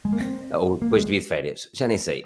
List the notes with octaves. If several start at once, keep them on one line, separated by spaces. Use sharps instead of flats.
G#3
A#3
C4
A#3
G#3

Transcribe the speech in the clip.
Ou depois de vir de férias, já nem sei.